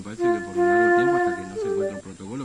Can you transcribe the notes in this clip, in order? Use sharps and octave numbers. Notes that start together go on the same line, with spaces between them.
F4
F4
A4
G4
D5